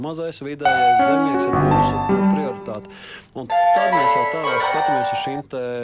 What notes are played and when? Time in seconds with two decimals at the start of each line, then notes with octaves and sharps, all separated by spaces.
0.65 F#5
0.99 C#4
1.34 F#4
1.53 G1
1.71 A5
2.09 G3
3.50 F5 A5
3.76 C#4 E4 C#5
3.92 D4 A4 B5
4.44 A#4 C5 B5 C#6
4.60 D5 F#5 G5 A#5